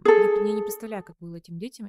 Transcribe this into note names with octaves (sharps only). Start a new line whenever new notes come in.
G#4 A4